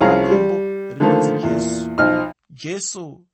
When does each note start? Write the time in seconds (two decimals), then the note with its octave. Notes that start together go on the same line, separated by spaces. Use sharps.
0.01 C2 F3 C#4 G#4 F5 A#5
0.31 G3
1.00 D3 D#3 F3 A3 A#3
1.43 E2 A#2
1.98 B1 F3 D#5 F6